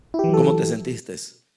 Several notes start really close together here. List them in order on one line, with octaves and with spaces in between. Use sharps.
E4 G4 E3 F#3 A4